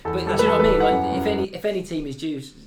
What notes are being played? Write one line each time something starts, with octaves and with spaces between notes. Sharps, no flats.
E2 A4
G3 A4
B4
E3 A4
B4
E2
F#5
F#2
F#2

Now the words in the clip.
But do you know what I mean? Like if any if any team is due